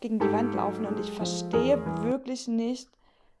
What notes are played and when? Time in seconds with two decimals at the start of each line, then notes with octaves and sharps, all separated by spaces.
0.20 G#2 G4 A4
0.54 F#3
0.87 G#3
1.21 F3
1.53 E2 G#4 A#4
1.86 E3